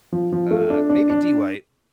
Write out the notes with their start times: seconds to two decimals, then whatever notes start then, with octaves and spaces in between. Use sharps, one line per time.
0.12 F3
0.32 F3
0.51 A3
0.70 D4
0.90 D4
1.10 D4